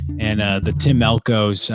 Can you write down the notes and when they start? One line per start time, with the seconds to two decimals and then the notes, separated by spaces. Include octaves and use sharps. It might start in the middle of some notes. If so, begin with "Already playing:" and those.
Already playing: E2 C#3
0.09 D4
0.23 D4
0.36 G3
0.49 G3
0.62 E2 C#3 E3
0.76 D3
0.89 E3
1.02 D3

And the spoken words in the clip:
and uh, the Tim Elkos.